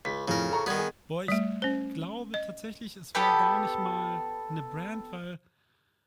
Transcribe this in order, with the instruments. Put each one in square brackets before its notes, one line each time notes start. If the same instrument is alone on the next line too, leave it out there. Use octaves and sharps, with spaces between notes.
[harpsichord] C#2 [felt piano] B6
[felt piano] F2 A2 [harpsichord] C#3 A#4
[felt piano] A4 A#5 C#6
[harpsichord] D#3 B3 [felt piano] G3 G#6
[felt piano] G#4
[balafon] G3 A3
C#4 C5
D#5
[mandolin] B3 G4 A4 B5